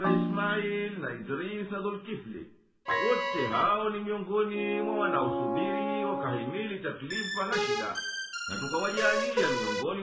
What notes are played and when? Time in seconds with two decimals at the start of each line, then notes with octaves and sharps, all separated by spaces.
0.04 F3 A#3 D4 F4
2.88 C#5 B5 C6 G#6 A#6
4.55 C#4 F4
7.10 A6
7.52 G#4
7.95 G6
8.33 F6
8.97 C#5
9.37 B4